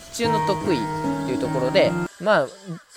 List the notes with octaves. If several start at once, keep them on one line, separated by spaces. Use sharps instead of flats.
D#3
D#3
C#4
D#3
F3